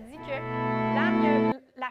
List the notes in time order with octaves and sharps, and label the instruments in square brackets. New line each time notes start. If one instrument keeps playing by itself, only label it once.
[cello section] B2 A3 E4 A4